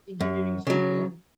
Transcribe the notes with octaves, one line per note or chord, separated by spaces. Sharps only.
F#2
C#3 F#3